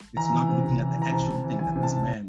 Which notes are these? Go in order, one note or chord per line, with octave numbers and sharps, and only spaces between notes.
E3 A#5
E3
C3
C3
E3
E3
A#5
C3 A5
C3
E3
E3 G#5
C3
A5
C3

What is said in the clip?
it's not looking at the actual thing that this man